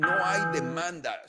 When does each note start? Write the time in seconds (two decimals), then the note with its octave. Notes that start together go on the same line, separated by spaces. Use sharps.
0.03 E3 G#5 D#6 E6 G6